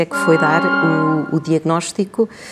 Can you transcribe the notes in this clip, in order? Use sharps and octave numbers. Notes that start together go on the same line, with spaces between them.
G3 C#4 C6 F6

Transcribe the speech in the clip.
é que foi dar o, o diagnóstico